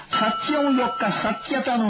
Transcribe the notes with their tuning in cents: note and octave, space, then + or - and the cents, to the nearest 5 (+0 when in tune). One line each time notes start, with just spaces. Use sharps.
E6 +20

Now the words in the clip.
సత్యం యొక్క సత్యతను